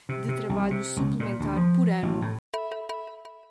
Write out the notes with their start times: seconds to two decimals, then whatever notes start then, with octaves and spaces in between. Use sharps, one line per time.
0.09 C3
0.29 C3
0.49 C2
0.71 C3
0.96 C#2
1.20 A#2
1.40 D2
1.56 F3
2.03 A1
2.22 A2